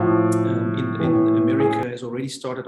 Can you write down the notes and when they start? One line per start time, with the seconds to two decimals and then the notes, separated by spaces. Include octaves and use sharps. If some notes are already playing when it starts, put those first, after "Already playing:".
Already playing: A2 F3 F4
1.00 A2 E3
1.60 G#4